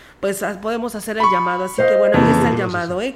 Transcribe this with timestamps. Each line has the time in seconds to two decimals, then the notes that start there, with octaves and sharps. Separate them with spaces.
1.20 B5 C#6
1.78 C5 D#5 F5
2.14 F2 E3 A#3